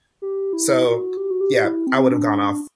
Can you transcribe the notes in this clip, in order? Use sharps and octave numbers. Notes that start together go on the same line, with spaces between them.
G4
E4
F#4
G4
F#4
G4
E4
C4
D4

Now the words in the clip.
So yeah, I would have gone off.